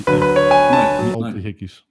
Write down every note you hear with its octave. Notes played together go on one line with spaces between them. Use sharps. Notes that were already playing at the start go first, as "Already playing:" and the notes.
D2 D3 F#3 B4
B4
C#5
G#5
A5
F#3